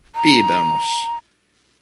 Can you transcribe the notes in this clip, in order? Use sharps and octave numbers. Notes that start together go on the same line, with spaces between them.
A#5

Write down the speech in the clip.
Bibeln oss.